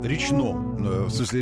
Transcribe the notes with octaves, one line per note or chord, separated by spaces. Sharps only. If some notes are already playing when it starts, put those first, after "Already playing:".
Already playing: B1 B2
C#4
B1 A2 B3
A3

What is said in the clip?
речно, э, в смысле